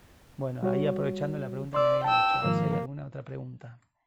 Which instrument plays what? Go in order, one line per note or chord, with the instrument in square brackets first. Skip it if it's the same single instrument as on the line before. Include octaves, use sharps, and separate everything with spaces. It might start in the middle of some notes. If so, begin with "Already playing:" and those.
[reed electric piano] G3 F#4 C#5
[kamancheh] D5 [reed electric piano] C6 E6
[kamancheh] G5 E6 [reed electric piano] A5
[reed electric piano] G#2 D#3 F3 [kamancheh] A#3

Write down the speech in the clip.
Bueno, ahí aprovechando la pregunta me habían hecho, a ver si hay alguna otra pregunta.